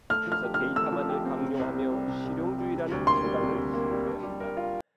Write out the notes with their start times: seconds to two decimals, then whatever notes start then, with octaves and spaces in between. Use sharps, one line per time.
0.10 A3 F6
0.27 F3
0.32 F6
0.43 G4
0.54 F6
0.60 C4
0.76 A3 E6
0.92 F3
1.09 G4
1.25 C4
1.42 C3
1.59 C2
1.75 C4
1.92 G3
2.08 C3
2.25 C2
2.41 C4
2.59 G3
2.75 C3
2.91 D2
3.07 A#3 C6
3.24 G3
3.41 C3
3.58 D2
3.74 A#3
3.91 G3
4.07 D4
4.23 G3
4.40 A#4
4.57 F4